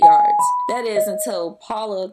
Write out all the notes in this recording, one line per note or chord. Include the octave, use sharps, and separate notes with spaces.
G#5
B5
D#5